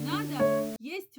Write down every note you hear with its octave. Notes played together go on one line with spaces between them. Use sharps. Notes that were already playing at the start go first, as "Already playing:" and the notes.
Already playing: D3
D4
A3 C#5